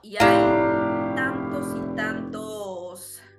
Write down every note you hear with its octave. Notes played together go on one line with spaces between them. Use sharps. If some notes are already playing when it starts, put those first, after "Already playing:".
F1 A2 D4 E4 G4 F5 A#5 E7